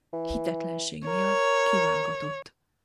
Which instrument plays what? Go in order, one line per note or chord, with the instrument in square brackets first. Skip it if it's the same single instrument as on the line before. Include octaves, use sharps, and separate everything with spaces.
[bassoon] E3
[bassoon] A#4 [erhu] C#5